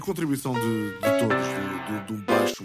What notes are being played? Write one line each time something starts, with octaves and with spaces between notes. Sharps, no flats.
A#4 A#5
C#4 C#5 E5
C2 C3 D5 E6 A6
B3 F4 G4 G#4 C5 D5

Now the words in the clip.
contribuição de, de todos, do, do, de um baixo